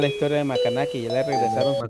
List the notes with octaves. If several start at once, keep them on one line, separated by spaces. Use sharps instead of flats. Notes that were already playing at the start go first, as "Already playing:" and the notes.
G#4
B4
E5
G5
C#5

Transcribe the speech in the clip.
la historia de Macanaki. ¿Ya le regresaron su